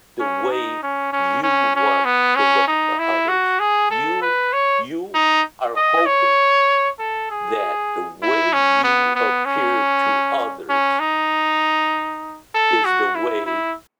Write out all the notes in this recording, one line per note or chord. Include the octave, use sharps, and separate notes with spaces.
C#4
D#4
C#4
C#4
C#4
C#4
B3
C#4
D#4
E4
F#4
G#4
A4
B4
C#5
D#4
D#5
C#5
A4
G#4
E4
C#4
B3
B3
C#4
C#4
D#4
A4
F#4
E4
E4